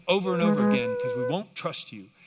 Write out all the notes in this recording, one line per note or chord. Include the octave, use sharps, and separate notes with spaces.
B4
G#3
G#3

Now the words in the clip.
over and over again because we won't trust you